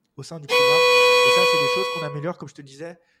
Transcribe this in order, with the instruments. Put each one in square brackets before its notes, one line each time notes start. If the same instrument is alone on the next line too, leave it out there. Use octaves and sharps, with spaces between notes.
[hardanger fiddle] B4 C#6